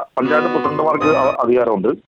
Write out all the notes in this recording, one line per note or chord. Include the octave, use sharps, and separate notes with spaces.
B3 F#4
C6
B1 C4 D#6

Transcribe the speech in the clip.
പഞ്ചായത്ത് പ്രസിഡന്റുമാർക്ക് അധികാരമുണ്ട്.